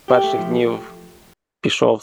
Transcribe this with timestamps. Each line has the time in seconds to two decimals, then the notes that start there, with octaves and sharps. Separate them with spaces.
0.08 G4
0.24 A3
0.38 F3